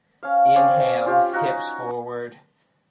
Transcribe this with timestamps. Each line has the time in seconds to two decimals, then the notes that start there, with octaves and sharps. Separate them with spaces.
0.23 C#4 F5
0.55 C4 C#4 D5
1.05 C#4 F4 G4
1.33 D#4 F#4